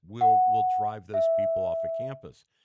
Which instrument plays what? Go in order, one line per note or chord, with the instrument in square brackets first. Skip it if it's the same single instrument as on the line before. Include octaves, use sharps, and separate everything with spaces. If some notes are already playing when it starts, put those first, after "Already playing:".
[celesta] F#5
E5